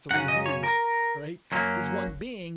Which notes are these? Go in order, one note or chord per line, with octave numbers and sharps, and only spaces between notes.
F#2 C#3 F#3 C#4 F#5
D#5
C#5
A#4
F#2 F#3 A#3 C#4